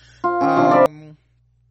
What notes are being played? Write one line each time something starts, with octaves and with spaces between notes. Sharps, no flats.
F4
C#4
C3 F3 D4
D5 E5 B5